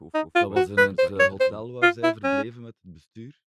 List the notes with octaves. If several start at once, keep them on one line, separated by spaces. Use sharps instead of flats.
D#4
F4
F#4
B4
C5
C#5
C5
F4
E4
C#4